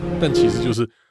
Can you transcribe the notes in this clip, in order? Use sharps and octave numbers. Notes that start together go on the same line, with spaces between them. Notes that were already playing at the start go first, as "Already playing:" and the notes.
Already playing: D#2 C#3 F3
F4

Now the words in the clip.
但其实就是